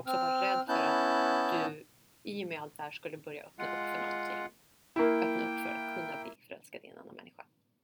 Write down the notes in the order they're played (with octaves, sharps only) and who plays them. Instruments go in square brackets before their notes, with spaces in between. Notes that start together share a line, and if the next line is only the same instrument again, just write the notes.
[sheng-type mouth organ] C4 F6
B3 C#4 E4 A5 F#6 G6
[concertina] G#3 F4 F#5
[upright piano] A#3 E4 [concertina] G5